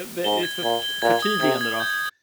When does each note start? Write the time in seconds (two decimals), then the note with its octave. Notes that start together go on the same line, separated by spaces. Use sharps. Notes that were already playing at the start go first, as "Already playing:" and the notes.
0.24 G#2 G7
0.43 G#6
0.63 A#2 G#6
0.82 G7
1.02 A#2 G#6
1.22 D#6
1.41 C3 G#6
1.61 G#6
1.80 G6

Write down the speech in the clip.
för, förtydligande då.